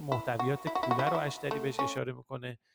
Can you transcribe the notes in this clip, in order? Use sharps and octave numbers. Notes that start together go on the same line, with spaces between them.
E4
F#4
E4
F#4
E4
F#4
E4
F#4
E4
A3
C#4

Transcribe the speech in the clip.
محتویات کوله رو اشتری بهش اشاره می‌کنه.